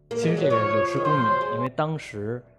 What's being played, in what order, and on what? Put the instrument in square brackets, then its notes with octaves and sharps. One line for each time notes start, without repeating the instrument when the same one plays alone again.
[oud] A#3
G#3
F#3
[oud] F3 [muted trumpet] C#5
[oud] D#3
[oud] F3 [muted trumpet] C5
[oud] F#3
G#3